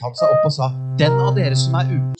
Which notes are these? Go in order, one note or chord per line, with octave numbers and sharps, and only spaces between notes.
D#5
C3
A#4